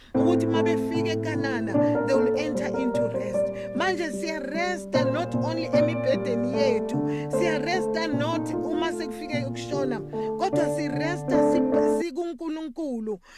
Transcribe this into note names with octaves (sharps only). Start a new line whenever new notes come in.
A2 C4
A3
A2
A2
A#2 D4
A#4
A#3 A4
C5
G3 C5
A#4
A#2 D5
C5
G3 D5
G3
G3
G3
A#2 C5
A#2
A#2 D5
G3
A3
D3
A3 C5
A3
A#2
D#4
A3 F4
F4
A3
A#2
D3 G4
A3
D3 D4
D3
C4
A3 D4
C4
A3 D4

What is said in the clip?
ukuthi mabefika eKanana they will enter into rest. Manje siyaresta not only emibhedeni yethu siyaresta not uma sekufike ukushona kodwa siresta sikuNkulunkulu.